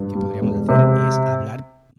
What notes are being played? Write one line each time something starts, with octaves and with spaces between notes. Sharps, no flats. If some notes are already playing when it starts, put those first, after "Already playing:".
Already playing: G2
G3
E1
C3